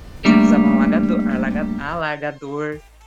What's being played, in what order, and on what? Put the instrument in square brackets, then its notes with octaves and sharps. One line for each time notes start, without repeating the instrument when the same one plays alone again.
[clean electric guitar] G3 A3 A#3 D4